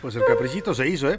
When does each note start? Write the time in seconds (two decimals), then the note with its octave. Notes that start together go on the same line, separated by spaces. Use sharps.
0.19 C5
0.27 A#4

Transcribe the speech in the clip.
Pues el caprichito se hizo, ¿eh?